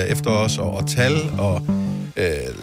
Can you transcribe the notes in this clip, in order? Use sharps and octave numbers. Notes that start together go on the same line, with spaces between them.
D3
G2 A3
D3
G2
D3
G2
D3
G2
D3
G2 G3
D3